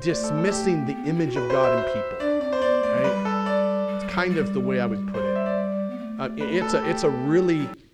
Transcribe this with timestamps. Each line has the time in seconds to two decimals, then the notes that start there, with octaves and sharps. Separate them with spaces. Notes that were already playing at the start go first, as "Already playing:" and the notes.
Already playing: C5
0.10 A3 D5
0.24 A4
0.38 A4
0.51 G4
0.94 B3
1.04 D4
1.15 E4
1.26 F#4
1.36 B4
1.50 C5
1.63 E5
1.78 C5
2.19 D4 D5
2.41 C4 D5
2.53 C5
2.58 C4
2.62 B3 D5
2.83 A3 D5
2.96 F#3
3.04 G3 B4
3.25 A4
3.46 D5
3.88 G3
4.01 G3
4.09 F#3
4.30 G3
5.14 G3 C5
5.24 D5
5.36 E5
5.46 D5
5.90 B3
5.98 A3
6.41 B4
6.62 A4
6.82 G4
7.59 F#3